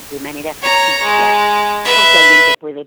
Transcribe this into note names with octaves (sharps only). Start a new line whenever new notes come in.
C#5 A#5
G#3
B4 E5